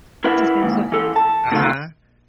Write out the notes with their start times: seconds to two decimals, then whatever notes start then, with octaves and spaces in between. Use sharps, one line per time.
0.24 E4 A#4 B4 E5 F#5
0.62 D#2 G#2
0.92 E3 A4
1.16 A5
1.52 B2 D#3 A3 F4